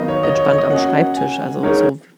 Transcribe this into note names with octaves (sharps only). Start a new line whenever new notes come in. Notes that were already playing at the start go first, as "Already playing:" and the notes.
Already playing: D#3 F#3 B3 D#4 D#5 F5
C#5
D#5
C#5
C#5
D#5
A#3 C#4 F#4 F#5
G#5
G#3 D#4 A#4 C#5